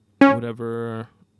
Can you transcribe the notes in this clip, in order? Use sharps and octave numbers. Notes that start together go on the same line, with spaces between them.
C#4